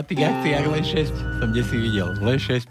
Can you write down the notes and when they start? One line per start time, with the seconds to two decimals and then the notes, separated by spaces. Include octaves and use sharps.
0.16 C3 A4
0.52 C2 F#2 D#4 A#4
0.81 A#1 D#3 A#4
1.19 F#6
1.61 D2 G#2 G3